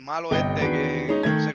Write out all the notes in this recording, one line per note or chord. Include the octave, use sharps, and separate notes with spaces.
G1 C2 D#5 G5 G7
E2 D#3 D4 F#4 B4 D7
G#3 C#4 D#4
D#3 A3 G#6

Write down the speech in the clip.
malo este que yo no sé